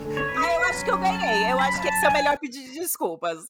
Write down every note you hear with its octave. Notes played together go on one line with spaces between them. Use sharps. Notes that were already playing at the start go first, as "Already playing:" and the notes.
Already playing: D3 A3 C#4
C#5
B4
F#3 C#4
A5
B5
A5
G#5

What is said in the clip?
ah, eu acho que eu ganhei. Eu acho que esse é o melhor pedido de desculpas.